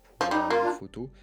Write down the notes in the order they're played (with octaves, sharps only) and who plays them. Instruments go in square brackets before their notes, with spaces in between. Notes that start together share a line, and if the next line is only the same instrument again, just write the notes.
[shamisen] F3
[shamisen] G3 [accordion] D#4
[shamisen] A#3 [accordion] F4
[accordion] D4